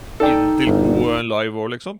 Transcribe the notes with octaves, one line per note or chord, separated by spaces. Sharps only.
D#4 A4 D5 G5
G1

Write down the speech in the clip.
inn til Co live òg, liksom?